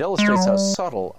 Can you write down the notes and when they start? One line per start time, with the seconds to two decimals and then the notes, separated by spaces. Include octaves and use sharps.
0.18 G#3
0.36 F#3
0.46 G3